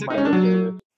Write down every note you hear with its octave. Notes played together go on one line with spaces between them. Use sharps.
D#4
C#4
D4
F#3